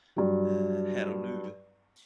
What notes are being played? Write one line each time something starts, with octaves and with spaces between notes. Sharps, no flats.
G2 F#3